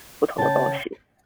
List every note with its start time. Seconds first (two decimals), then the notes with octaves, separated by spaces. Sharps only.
0.38 C#3 G5 A5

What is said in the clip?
不同的东西。